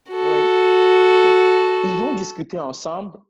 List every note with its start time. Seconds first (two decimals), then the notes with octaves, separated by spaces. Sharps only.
0.11 F#4 A4